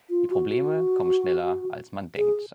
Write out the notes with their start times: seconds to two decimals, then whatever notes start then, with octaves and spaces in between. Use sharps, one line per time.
0.10 F4
0.31 F#4
0.51 F#4
2.17 G#4